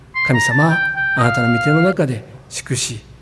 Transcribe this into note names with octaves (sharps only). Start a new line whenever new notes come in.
C6
A#5
A5
G5
G5
D#5
F5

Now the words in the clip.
神様あなたの御手の中で祝し